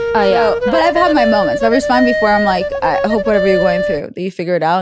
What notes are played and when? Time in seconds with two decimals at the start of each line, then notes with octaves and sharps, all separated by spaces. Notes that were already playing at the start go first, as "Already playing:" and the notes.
Already playing: A#4
0.61 B4
0.72 C5
0.82 D5
0.94 D#5
1.05 D5
1.16 D5
1.60 C#5
1.70 D#5
1.81 D5
1.92 D#5
2.55 D#5
2.60 D5
2.71 C#5
2.81 C5
2.92 C#5
3.09 D#5
3.16 D5
3.24 C#5
3.32 D5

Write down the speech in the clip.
Oh, yeah. So- but I've had my moments. But I respond before. I'm like, I hope whatever you're going through that you figure it out.